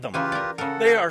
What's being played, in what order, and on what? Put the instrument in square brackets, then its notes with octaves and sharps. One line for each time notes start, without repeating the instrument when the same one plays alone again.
[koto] C#3 E3 G#5 [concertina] F4 G4 B4
[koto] A#4 D5
[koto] C#3 A#4 [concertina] A4 F#5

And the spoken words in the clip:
them. They are